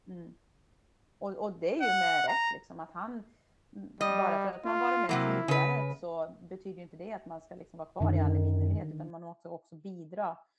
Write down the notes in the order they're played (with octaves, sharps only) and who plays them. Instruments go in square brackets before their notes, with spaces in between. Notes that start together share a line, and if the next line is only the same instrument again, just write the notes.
[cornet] F#5
A#5
[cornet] G3 [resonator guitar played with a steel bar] D#5
[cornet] F4
[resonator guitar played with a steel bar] C3 F#3 A#3 [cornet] E4
[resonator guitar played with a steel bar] C#3 B4
[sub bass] F#2 [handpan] D3 D#3